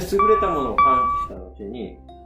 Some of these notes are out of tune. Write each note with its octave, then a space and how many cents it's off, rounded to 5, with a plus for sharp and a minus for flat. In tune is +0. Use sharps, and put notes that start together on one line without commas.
D6 -30
D6 -35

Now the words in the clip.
で、優れたものを感知した後に、